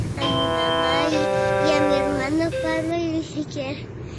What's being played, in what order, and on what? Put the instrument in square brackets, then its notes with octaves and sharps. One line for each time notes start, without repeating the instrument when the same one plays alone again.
[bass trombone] E3 [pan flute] C6
[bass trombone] G3 [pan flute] C5
[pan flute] C5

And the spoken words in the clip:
a mi mamá y, y a mi hermano Pablo y si quieres.